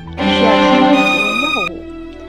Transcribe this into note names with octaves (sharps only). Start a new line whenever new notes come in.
G3 C4 D4
D#6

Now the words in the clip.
需要天天服用药物。